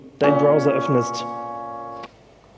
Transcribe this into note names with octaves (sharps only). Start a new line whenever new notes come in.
A#2 C#4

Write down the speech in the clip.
deinen Browser öffnest.